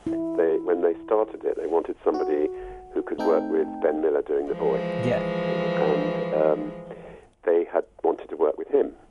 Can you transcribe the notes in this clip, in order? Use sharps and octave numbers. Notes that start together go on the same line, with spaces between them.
E4
F#4
A3 C4 D#4 A4 G5
E3 F3 G#3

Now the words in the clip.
they, when they started it, they wanted somebody who could work with Ben Miller doing the voice Yeah. and um, they had wanted to work with him,